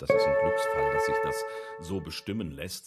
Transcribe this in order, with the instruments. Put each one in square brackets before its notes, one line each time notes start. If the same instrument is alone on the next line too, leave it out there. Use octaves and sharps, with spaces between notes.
[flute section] A4 [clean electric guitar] C#5